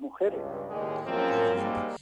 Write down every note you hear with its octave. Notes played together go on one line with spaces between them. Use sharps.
C#2 G2
D#2 A2 D#3 G#3 G4 G#4
F#2 F3 A#3 C4 C#4 A#4
G#2 G3 G#3 A#3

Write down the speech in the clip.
mujeres. Claramente.